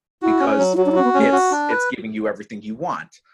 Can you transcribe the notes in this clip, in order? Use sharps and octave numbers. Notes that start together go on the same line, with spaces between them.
E4 F#4
C#4
F#3
E4
F#3 F#4
D4
E4
C#4 F#4
B3
A3 C#4
F#4
D4
B4